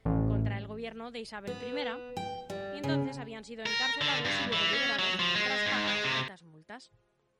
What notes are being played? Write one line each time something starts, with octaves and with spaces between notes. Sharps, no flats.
A1
B3
G5
G3
C#3
A#4
D3
G2
E3
C#4
F#3
F3
G#3
G#2
G#3
C3